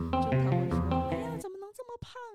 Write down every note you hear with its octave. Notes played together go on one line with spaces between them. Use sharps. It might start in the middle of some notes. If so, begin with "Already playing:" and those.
Already playing: E2
C4
C3
F3
E2
C4
E3